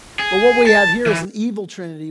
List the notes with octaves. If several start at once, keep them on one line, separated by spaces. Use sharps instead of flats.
G#4
A5
E3